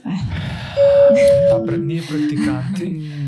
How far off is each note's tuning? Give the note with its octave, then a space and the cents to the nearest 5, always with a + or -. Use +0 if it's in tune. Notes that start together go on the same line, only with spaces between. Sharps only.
C#5 +25
E4 +35
D4 +30